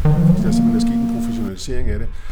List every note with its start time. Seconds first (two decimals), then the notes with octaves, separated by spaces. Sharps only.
0.05 D#3
0.17 F3
0.28 F#3
0.39 A3
0.49 A#3